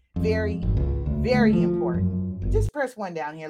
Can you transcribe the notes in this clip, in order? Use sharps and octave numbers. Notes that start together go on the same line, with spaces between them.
F2
G#1
C#2
D2
A3
F3
F#2
G1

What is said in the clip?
very very important. Just press one down here.